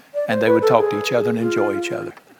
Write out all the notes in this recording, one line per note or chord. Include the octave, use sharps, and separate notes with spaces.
D5
C5
B4
A4
G#4
F4